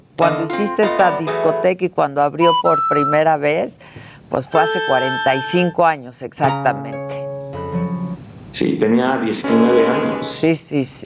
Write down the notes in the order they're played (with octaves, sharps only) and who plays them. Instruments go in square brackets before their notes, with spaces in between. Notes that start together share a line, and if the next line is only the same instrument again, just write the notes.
[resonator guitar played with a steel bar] E2 D3 A#3 D#5 A5
C4 F4
A3 B3 F4 D#5
F#3 G3 B3 D5
E3 F#3 A3 G#4 B4
[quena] B5
E6
[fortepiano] A4 [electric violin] A5 G6
[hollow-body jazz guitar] C#3 A#5
[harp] C#5
F2 B5 F#6
F3 F#3
[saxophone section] D#2 B4 [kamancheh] G#3 [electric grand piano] C#4 A4